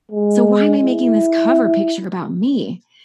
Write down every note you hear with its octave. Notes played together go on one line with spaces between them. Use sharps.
G#3
E4